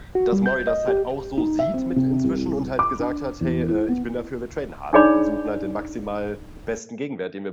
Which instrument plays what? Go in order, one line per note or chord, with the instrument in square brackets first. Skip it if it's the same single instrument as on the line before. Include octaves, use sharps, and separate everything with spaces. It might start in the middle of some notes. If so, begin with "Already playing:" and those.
[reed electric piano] F#4
G3
G6
D#5
G4
[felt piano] D#4
E5
C4
C3
C2
D6
D4
E2
E4
B3
[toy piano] D4 D#4 G#4 C#5 D5 B5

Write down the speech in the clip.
Dass Murray das halt auch so sieht mit inzwischen und halt gesagt hat, hey, äh, ich bin dafür, wir traden Harden und suchen halt den maximal besten Gegenwert, den wir